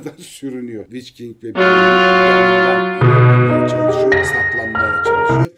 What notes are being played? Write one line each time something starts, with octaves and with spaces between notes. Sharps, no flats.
F#3 F4
B2
D#4
G4
A#6
F6
A#4
C2